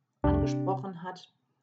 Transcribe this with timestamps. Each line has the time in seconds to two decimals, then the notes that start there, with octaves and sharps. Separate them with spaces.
0.24 C2 F2 D4 G4
0.42 C3